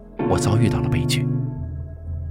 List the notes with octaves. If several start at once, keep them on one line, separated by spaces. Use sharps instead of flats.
B2 D3 C#4 F4 A4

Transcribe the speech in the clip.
我遭遇到了悲剧。